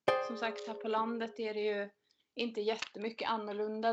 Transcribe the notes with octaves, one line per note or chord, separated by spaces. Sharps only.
G#4 C5 D5 G5